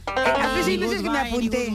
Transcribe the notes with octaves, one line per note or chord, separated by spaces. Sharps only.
G3
C4
C3
C#4
C4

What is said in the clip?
Eh, hace ni- seis meses que me apunté.